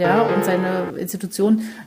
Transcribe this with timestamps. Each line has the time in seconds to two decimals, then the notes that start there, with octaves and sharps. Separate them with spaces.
0.04 D3 A#4
0.16 A4
0.29 F3 G#4